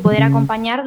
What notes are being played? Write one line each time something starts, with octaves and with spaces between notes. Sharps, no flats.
F3
C3
C#3